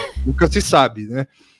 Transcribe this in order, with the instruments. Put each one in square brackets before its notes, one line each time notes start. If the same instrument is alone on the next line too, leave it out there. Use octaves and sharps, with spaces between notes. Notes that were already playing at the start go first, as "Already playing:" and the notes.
[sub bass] C2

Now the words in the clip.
nunca se sabe, né?